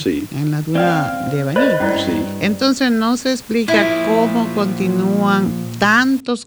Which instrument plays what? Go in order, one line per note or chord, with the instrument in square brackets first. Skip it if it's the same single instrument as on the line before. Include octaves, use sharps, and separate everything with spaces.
[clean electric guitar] C4 F5 [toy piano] D5 G5
[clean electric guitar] B4 [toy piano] C5 D5 D#5
[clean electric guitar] G2 [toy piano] C#4 E4 D5
[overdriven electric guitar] A#2 F3 [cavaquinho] E4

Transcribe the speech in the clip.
en la duna de Baní. Entonces no se explica cómo continúan tantos